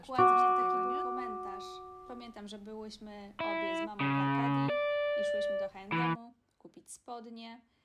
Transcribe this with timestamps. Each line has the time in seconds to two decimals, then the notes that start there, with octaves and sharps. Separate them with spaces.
0.19 F#4 D6
3.40 E4
4.00 C#3
4.70 D5
5.92 E3